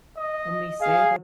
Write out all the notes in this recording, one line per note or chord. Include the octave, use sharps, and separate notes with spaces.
D#5
G#4 F5